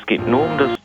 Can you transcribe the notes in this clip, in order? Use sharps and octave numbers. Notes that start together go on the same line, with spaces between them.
A#1 F4
A#2